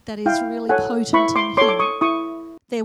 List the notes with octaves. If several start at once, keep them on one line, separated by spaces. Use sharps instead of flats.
E4 F5 G5
A4 C#5 F#5 G#5
E4 B5 C#6
C6 D6
A4 C#5 C6 D6
D6
C#6 D#6
E4 C#6 D#6